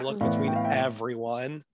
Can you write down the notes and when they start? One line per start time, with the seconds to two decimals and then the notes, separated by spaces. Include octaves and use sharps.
0.21 A2 E3 B3 D5 F5
0.47 G5
0.56 F5
0.64 E5 G5